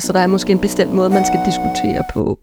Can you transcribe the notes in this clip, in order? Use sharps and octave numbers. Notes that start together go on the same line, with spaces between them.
B1
F#5